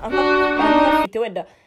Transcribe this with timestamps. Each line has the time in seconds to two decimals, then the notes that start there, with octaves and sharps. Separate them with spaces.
0.10 D4 F#4
0.57 D4 D#4